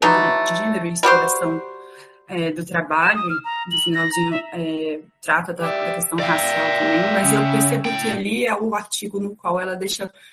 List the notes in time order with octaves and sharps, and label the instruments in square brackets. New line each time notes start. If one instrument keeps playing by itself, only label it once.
[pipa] E3 F#3 A3 D#4
G3 F#4 G4 C5
[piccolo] E7
D#6
F6
A#5
F#7
A#6
A#5
E5
[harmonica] G4 D5 E5
[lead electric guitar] D5 F5 [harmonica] E5 G5
[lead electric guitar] C#3
A2 G5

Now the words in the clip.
de gênero e exploração é, do trabalho e no finalzinho é, trata da, da, questão racial também, mas eu percebo que ali é o artigo no qual ela deixa